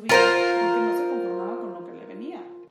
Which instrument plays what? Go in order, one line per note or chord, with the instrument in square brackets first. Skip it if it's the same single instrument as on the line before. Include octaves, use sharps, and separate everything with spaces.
[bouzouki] F4 A#4 C5